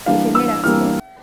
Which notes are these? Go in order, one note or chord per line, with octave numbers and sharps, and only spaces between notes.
E3 G3 A#3 D4 F5
E6
E3 G3 A#3 D4 F6